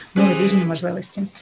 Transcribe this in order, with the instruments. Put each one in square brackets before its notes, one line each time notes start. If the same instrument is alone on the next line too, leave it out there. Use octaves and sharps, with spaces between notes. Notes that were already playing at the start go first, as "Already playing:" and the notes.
[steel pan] C#4 G4 C5 [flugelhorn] G#4 [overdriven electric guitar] B4 G#5